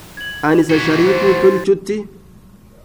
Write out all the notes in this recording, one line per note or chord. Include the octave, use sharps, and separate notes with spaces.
G#6 F#7
E3 F#4 G#6 G7
C5 F#6 A6